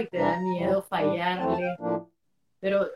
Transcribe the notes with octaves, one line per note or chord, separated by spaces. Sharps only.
E2 C3 G3 A#3 D4 A#5
F2 C3 E3 G3
A2 G3 D4
E2 E3 A3 C4 A5
A5
G5
F5
A2 F3 A#3 D4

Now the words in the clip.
y te da miedo fallarle. Pero